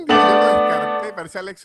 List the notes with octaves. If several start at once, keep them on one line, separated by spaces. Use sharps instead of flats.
A3 B3 D4 D5 F#7